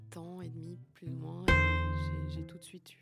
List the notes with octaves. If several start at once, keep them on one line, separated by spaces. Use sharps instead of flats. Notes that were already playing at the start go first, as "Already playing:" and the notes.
E2 D3 C5